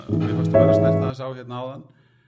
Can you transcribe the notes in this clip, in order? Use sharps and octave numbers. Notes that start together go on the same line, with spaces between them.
G#2 E3
G#2 E3 C#5 E5